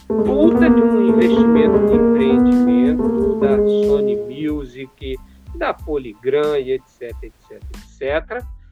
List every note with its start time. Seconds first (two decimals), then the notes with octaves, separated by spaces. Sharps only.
0.10 A3
0.18 G#3
0.44 A#3
0.55 B3
0.66 A#3
1.08 A3
1.18 A#3
1.32 A3
1.36 A#3
1.55 A3
1.66 G3
1.74 G#3
1.92 A#3
2.18 A#3
2.30 B3
2.67 B3
2.99 A3
3.04 A#3
3.23 A3
3.42 G#3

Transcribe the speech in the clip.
puta de um investimento de empreendimento da Sony Music da Polygram e etc, etc, etc,